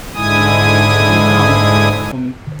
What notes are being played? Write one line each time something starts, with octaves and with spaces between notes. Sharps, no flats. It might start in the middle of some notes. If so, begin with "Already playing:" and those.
G#2 D3 G#3 E4 G#5 D#6